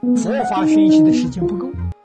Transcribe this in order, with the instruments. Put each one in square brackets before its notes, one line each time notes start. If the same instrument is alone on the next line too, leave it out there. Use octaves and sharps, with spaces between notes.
[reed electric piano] B3
A3
F#5
D#4
D#4
D#4
B3
C2
F4
F2